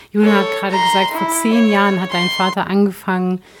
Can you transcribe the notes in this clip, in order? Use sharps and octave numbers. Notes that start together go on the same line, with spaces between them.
A4 C#5
A#5 C6
E4
C#5
C6